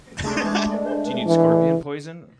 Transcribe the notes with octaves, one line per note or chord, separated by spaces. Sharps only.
G#3 A3 D4
E3